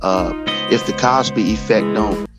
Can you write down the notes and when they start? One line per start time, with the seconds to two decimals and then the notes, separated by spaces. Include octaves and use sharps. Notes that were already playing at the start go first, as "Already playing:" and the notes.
0.10 D#4 F4
0.47 C#2 B3 C5 D#5
1.72 E3 G#3